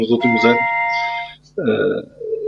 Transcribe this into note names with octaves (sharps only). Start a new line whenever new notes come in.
F5 A#5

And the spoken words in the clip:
nos últimos anos. Uh,